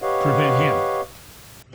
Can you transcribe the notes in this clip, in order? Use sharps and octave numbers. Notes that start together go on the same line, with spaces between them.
G4 B4 C#5 D#5 F5 F#5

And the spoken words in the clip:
prevent him.